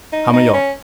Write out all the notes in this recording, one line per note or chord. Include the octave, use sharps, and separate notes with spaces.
D#4
D#4
C#4